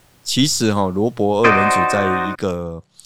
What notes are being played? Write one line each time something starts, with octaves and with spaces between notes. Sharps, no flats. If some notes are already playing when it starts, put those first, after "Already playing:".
D#4 F#4 C5 D5 D#5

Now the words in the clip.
其实哈，罗伯二人组在一个